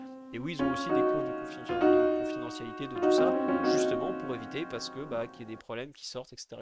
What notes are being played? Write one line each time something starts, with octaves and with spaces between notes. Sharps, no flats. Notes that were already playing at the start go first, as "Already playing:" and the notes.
Already playing: C4
C#4 F4
D#4 F#4
F4
D#4 F#4
F4
D#4 F#4
C4
C#4
C#4 F4
D#4 F#4